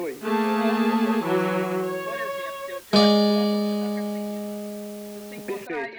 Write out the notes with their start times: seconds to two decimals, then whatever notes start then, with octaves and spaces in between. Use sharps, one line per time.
0.23 A3 A#3 G#4 A5
1.23 E3 F#3 F#4
1.81 C#5
2.93 G#3 D5